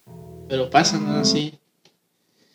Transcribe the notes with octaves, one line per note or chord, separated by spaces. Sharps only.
B1 E2
C2 G3 G#3
F2 A3